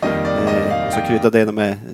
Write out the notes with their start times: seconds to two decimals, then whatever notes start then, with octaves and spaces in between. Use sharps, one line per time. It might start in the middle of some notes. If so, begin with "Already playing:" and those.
0.02 F2 D#3 G3 A#3 D#5
0.25 D5
0.47 D#5
0.70 F5
0.93 G5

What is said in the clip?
Eh, och så krydda det med